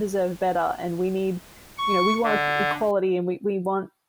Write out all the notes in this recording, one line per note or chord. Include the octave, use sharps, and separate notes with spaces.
C#6
D3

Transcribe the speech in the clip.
deserve better and we need you know we want equality and we, we want